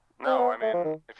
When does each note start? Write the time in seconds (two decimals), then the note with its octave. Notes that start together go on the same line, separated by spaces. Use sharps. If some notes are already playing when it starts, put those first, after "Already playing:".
0.26 C4
0.38 B3
0.62 A3
0.74 F3
0.84 D#3